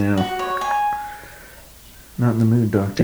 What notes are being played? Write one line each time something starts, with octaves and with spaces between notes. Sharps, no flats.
F#4
C#5
G#5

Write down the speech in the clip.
now. Not in the mood, doctor.